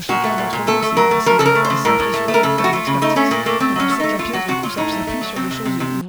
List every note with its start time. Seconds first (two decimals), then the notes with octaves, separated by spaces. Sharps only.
0.09 A#2 F#4
0.24 A3
0.38 A#2
0.53 A#2
0.67 A3 A4
0.82 A3
0.97 F#3 A#4
1.11 A3
1.26 F3 A#4
1.39 C#3 A4
1.46 A#4
1.55 A3
1.65 C5
1.70 C#3
1.85 A2 A#4
2.00 A2
2.14 A3
2.28 A3
2.34 A#4
2.43 C#3 A4
2.58 A3
2.64 F#4
2.73 A3 F4
2.87 C#3
3.02 A3 D#4
3.16 A3 C#4
3.31 A#2 A#3
3.46 A3 A#3
3.60 A3 C4
3.76 F#3 C#4
3.90 A3
4.00 A3 D#4
4.19 A3 F4
4.33 F#3 F#4
4.48 C3 F#4
4.63 F#3 F4
4.77 A2 D#4
4.92 A3
5.07 A3
5.21 F#3
5.36 C3 C4
5.51 C3
5.65 C3
5.80 C3